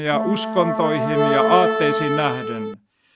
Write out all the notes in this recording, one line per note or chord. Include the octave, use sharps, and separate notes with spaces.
A3
A4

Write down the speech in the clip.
ja uskontoihin ja aatteisiin nähden.